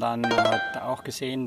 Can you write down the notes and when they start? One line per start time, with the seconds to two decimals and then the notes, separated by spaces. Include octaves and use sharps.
0.24 G5
0.31 A#4
0.38 F5
0.45 E5
0.52 G5